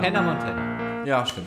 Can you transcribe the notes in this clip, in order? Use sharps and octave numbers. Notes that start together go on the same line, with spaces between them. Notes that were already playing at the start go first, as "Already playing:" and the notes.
Already playing: D#2 F3
A#2 F6
A#3
A#1
A#3